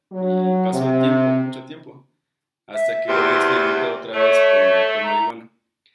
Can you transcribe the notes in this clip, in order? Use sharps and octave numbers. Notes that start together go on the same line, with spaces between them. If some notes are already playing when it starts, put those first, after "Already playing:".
F#3
C3
E5
E2 C3 C6
A3 C#5
A#5